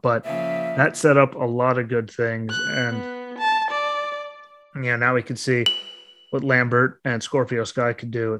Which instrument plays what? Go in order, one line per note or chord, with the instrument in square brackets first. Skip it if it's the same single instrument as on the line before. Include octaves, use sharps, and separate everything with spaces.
[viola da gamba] C#3 F3 A#3 [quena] E5
[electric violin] F#6
B3
A5
D5
[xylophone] F#7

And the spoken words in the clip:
But that set up a lot of good things, and yeah, now we can see what Lambert and Scorpio Sky could do.